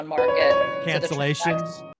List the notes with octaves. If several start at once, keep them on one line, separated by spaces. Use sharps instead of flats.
B4
C#5
C#5
C#5
C#5
D#5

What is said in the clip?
on market, cancellations. So